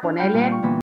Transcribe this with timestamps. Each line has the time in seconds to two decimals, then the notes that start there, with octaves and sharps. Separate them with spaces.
0.03 D4 F6
0.18 G3 F4 G5 B5
0.33 A#2
0.47 F5 C#6
0.62 A#2 D3 E3 B3 B5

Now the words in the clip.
ponele,